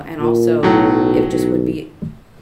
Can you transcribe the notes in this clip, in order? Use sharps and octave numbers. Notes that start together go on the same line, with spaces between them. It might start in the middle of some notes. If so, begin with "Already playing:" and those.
A#2
B1 A2 F#3
B1